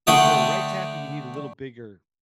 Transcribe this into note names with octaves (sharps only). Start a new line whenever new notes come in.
D3 A3 F#5 G5 D#6